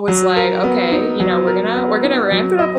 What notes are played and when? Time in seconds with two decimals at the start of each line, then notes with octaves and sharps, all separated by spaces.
0.08 F#3
0.36 A#4
0.63 B3
0.92 D#4
1.20 F#3
1.47 A#4
1.76 B3
2.04 D#4
2.32 F#3
2.59 D#5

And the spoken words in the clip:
was like, "Okay, you know, we're going to we're going to ramp it up a